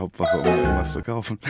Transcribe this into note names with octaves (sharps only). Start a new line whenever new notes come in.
E5 D#6 F#6
B3 F#4 A4 C5 D#5 G#5
C#2 D#3 F#6